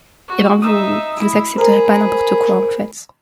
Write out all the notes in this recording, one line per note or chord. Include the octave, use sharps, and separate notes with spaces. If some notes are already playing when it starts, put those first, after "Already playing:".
F#4
D#4 E5 D#6 E6
E4
G#4 A#4 C5 B5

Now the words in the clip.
eh ben vous vous accepterez pas n'importe quoi en fait.